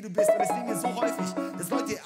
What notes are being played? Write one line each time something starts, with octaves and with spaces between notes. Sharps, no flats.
D#5
E5
F#5
F#3 G#5
C#4 E4
F#3 F#5
C#4 E4 E5
F#3
C#4 E4
F#3
C#4 E4